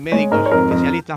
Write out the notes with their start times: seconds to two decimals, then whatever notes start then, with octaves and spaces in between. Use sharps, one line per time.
0.12 G#3 C#5
0.31 G#2 A#4
0.46 C#5
0.51 F2 A#4
0.71 F2